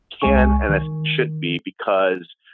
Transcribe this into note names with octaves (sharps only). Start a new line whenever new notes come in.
C2 G#3 G#5 C#6
D#3